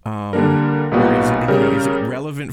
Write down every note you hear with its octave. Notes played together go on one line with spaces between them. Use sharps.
D3 G3 A#3 D4 A#4
B1 A#2 G3 B3 F#4
C#3 G3 C#4 G4 A#4